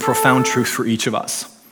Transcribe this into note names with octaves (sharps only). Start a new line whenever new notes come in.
A4